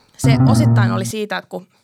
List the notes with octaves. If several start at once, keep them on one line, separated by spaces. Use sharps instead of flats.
C3
B2
C3
A2
A#2